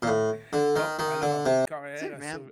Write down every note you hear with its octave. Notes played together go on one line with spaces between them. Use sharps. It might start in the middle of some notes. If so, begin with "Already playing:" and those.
A#2
A2
D3
D#3
D#3
D3
C3